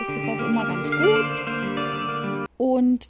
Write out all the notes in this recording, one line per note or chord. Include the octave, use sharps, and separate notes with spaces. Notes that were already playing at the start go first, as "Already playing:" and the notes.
Already playing: G4
D3
D3
A#3
A#3
D3
D3
F5
A#3 D5
D3 C5
D3
A#3 C5
G3
D3 D5
D3
A#3
G3